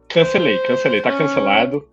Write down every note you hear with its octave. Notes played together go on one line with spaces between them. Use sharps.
C5
C#4